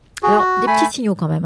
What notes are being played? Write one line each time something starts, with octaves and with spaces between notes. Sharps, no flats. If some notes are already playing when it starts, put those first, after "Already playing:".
F#4 G#4
F#4
A3 G#5 B5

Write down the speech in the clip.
Alors, les petits signaux quand même.